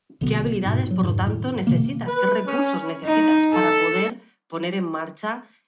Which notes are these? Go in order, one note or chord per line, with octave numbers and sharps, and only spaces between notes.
A#1 B2 D3 B3
G#2 B2
A#2 F#3
F2 G#2 C3 D#3
A2
B2 D3 E3 A#3
B4
C#4
D#4
A4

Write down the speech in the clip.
¿qué habilidades, por lo tanto, necesitas? ¿Qué recursos necesitas para poder poner en marcha